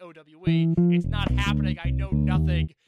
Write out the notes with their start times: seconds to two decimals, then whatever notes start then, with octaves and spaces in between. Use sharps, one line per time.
0.47 E3
0.77 F3
1.04 E1
1.29 B1
1.46 D2
1.85 C2
2.12 D2
2.35 D#2